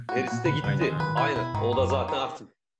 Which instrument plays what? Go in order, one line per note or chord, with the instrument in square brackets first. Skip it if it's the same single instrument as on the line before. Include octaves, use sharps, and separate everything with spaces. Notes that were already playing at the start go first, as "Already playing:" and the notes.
[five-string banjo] F#4
F#4
[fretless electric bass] C#3 [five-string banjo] B4
[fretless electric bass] D#3
[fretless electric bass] C#3 [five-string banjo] B4
[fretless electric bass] D#3 [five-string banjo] G#3
[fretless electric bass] D#3 [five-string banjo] B4
[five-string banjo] E4
[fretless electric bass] B2 [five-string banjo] E4
[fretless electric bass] G#2 [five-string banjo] D#3
[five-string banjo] D#3
[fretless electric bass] F#2
[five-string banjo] D#3
D#3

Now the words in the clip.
Harris de gitti. Aynen, Aynen. O da zaten artık